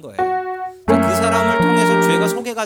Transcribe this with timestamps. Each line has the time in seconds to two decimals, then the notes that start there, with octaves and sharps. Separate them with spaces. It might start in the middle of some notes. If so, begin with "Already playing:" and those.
0.19 F#4
0.88 F#2 A3 A#3 C#4 E5
1.30 A#4
1.60 F3 D4
1.85 G4